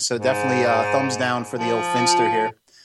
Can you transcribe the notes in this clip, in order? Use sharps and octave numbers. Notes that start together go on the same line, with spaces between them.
G#2
F3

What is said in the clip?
So definitely uh, thumbs down for the old Finster here.